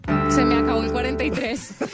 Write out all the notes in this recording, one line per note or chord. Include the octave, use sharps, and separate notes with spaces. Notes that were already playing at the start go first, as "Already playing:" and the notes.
D2 G3 E6